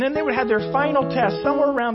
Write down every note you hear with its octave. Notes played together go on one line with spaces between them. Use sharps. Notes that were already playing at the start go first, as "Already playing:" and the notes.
G#4
G#4
E3
C#4
E3
G#4
C#4